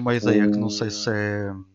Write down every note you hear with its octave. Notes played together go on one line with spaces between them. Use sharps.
G#2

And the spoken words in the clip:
uma ideia que não sei se é